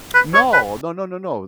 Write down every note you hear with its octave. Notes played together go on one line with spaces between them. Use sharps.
B4
C#5
B4